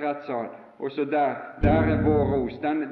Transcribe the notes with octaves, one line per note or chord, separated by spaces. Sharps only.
B1 G2 G3 A#3